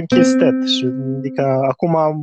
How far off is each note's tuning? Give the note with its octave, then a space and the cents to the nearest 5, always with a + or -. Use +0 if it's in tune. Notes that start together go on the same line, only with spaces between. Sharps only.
C4 -10